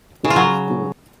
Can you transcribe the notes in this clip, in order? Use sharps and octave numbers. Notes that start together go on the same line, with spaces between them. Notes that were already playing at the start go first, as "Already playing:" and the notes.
C#3
F4
F#3